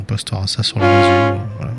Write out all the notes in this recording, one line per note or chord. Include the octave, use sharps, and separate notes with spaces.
C#4 F4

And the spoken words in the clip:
postera ça sur les réseaux. Voilà,